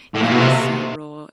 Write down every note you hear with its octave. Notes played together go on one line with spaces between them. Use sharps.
A2
A#2
B2
C3